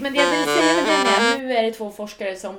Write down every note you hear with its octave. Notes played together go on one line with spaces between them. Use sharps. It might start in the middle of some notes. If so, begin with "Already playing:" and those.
F3
E3
D3
E3
F3
A3
G3
G3
A#3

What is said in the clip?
Men det jag vill säga med den är att nu är det två forskare som